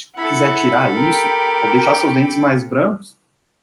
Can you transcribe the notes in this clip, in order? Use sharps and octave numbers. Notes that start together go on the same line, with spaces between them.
E4 A4 F#5 B5
G4 A#4 G5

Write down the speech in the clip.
quiser tirar isso, ou deixar seus dentes mais brancos,